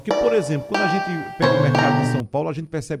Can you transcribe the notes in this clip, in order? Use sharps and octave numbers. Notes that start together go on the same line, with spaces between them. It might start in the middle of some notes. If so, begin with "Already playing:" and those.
D5
G4
B2 D3 C5 C#5
G4 A#5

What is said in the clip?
Que, por exemplo, quando a gente pega o mercado de São Paulo, a gente percebe